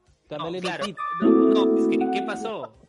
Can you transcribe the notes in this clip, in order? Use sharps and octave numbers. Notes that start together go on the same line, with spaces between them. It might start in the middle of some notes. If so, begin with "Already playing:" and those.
D6 D#6 A6
A3 A#3 C4 E4 F#4 A4
F#5